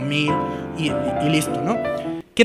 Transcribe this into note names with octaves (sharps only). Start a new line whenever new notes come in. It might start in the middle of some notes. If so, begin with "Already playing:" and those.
Already playing: C3 G3 D4
E2 D3 G3 C4 F4 B5
E2 C3 G3 D4 F4
G5
F5
D3 F3 B3 F4
E5
D5
E5
E3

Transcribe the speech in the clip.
mil y, listo, ¿no? ¿Qué